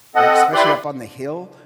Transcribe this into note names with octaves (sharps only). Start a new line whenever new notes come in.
C4 A4 D#5 F#5
E4 G4 B4 D5 B5 C6